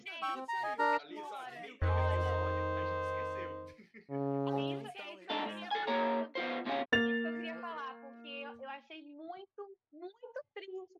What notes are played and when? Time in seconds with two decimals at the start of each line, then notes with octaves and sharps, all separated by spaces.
0.22 G5 C#6 E6
0.35 C4
0.48 A#5
0.63 D#5 G#5
0.79 D4 A#4 A#5
1.82 F2 D#3 D#4 C5
4.11 C#3
5.30 G#2 D4 D#4 A4
5.46 G#2
5.71 A4 G#5
5.87 A#3 G#4 C#5 A#5
6.35 B3 F4 C5
6.65 D#2 C3 C#4 F4 G#4
6.92 A#3 A6 F7